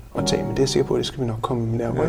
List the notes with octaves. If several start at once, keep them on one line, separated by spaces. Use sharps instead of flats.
D3 D#3 G3 C#4 F#4 A#4